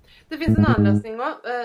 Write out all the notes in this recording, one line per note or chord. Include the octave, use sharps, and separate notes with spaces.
A2
G#2
A#2
G#2